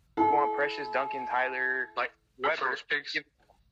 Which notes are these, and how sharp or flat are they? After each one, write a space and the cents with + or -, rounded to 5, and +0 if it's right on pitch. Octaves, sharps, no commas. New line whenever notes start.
E4 +0 A4 -40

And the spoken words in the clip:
You want Precious, Duncan, Tyler. like Whoever. for those picks.